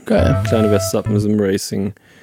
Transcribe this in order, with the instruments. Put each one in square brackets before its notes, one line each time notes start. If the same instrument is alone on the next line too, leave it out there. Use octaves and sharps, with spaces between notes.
[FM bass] F2 [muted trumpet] E5
[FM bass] G2
A2
[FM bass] G2 [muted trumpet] E5
[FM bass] A2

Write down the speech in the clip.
Geil. Kleine Verstappen Sim Racing